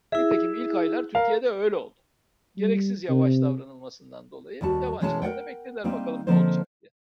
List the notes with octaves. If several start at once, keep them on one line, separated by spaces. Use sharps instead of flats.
E4 G#4 E5
A#4 F5
G3
C3
D#2 G3 F#4 A5
B2 E3 G#3 C#4 G#4 A5
A#4 D5 F#5 G5
G3 A#3 C4 D#4
D3 F3 A#3 C4 D#4 C5